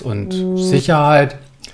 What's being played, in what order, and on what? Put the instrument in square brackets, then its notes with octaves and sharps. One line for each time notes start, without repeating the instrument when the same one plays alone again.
[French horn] F#3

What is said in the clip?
und Sicherheit.